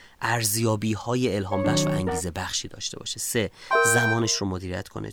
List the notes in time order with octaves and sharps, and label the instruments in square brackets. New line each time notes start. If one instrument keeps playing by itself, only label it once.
[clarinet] C#5
[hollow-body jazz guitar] D#3 F#3 D4
A#4 D5 F#5
[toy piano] A#4 E5 C6 [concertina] G5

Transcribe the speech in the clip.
ارزیابی های الهام بخش و انگیزه بخشی داشته باشه. سه زمانش رو مدیریت کنه.